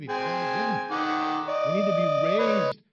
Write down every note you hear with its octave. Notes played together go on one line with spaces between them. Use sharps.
C4 G#4 G#5
D#3 F#5 D6
D5 D#5
B4 C#5 D#5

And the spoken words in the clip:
be born again. We need to be raised